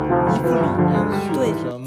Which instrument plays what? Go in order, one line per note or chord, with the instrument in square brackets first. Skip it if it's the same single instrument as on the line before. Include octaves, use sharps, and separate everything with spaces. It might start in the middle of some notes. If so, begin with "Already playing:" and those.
Already playing: [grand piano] D2 D#3
[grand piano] C3 [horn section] F3
[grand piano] D2
[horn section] E3 [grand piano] F3
[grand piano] G2
[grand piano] D3 [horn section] F3
[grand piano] G#3
G3
G#2
E3